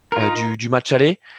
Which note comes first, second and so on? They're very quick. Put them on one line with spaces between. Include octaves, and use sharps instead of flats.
A#4 F4 D#4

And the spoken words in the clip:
euh, du, du match aller,